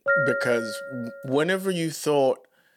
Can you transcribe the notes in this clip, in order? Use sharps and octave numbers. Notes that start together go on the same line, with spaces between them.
C#5 F6 A#6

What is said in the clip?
because whenever you thought,